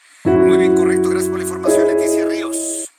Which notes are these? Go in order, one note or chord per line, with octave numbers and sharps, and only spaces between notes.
F#2 E4 F#4
E4 G#4 C#5 D#5